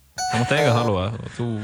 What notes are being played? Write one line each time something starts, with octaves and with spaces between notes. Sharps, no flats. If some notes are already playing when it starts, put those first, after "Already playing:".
F#5
D3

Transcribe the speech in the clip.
Það mátti eiga það alveg og þú,